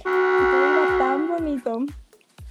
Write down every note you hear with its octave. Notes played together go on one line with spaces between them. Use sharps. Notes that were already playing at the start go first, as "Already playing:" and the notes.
D2 F#4